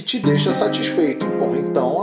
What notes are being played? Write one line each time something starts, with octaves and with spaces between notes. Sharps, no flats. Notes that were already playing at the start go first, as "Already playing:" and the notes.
F#2 D3 G3
C4 D#4 G4
F3 G#3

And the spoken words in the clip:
te deixa satisfeito. Porra, então